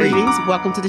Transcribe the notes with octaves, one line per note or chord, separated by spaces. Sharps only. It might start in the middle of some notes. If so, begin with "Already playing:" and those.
Already playing: D3 F#3 B3 F#5
A#5 D6
A#5 D6